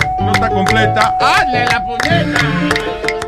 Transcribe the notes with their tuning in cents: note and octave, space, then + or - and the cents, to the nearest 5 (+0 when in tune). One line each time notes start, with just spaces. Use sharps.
F#5 +10